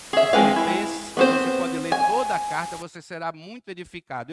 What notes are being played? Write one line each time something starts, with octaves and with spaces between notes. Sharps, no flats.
G#4 E5
G#3 C4 B4 F5
E4
B3 C4 C5
G#5